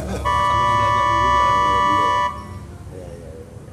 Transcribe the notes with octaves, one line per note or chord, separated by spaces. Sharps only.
D5 B5 C#6